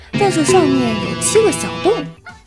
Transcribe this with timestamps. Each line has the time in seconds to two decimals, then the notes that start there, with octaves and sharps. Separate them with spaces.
0.14 D2 C3 A#3
0.48 F2 A#2 E3 F#4